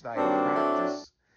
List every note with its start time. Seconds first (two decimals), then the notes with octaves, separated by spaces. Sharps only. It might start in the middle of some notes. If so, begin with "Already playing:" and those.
0.16 G2 D#3 F#3 A#3 C4 D4
0.54 A2 F#3 A3 C4